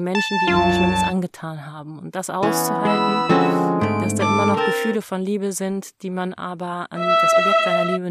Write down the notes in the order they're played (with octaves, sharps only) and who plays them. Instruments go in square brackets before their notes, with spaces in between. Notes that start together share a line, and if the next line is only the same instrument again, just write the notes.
[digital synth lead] A5
[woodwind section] C2 F#2 F#3 [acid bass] F4
[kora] E3 C#4 [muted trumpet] B3
[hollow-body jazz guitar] G#3 [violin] B5 E6
[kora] D3 C4 F#4 [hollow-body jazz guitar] F3 C#4 [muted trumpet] G#3
[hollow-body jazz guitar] G#2 A3 [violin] D7
[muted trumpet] A4 [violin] D6
[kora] C4 [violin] A#4 A6
[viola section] E5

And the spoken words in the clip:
Menschen, die ihnen Schlimmes angetan haben. Und das auszuhalten, dass da immer noch Gefühle von Liebe sind, die man aber an das Objekt seiner Liebe